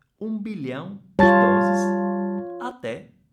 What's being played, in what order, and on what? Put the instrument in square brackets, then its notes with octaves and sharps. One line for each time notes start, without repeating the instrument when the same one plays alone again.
[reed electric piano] G3 A5 A6 [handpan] F4 C#5